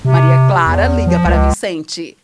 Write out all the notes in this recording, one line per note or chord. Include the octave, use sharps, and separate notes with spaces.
C3
E2
F3
C#2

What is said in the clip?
Maria Clara liga para Vicente.